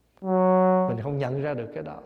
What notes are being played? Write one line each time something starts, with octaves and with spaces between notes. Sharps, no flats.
F#3